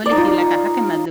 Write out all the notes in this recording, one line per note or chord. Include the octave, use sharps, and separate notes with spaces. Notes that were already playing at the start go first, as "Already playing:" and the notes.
D5
D#4
F4